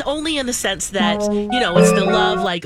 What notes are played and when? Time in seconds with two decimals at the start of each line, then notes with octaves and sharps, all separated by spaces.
1.00 G#3
1.50 F#5
1.76 F3 G#3 A4 D5 D#7 E7
2.06 F#4 F5